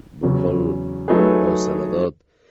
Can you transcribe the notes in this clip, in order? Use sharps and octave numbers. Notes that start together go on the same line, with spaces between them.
E2 C#3 F#3 C#4
F#3 A3 D#4 G#4 B4